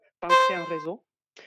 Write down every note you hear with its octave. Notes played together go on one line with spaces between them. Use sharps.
C5